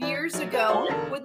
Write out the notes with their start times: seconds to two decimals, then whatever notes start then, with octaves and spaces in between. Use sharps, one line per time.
0.02 E3 D5
0.15 A6
0.33 A#1 F#3
0.51 G#4 B4 G5
0.69 F4 F#4 G#4 C5 D5
0.89 E1 D3 A#4 A5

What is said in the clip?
years ago with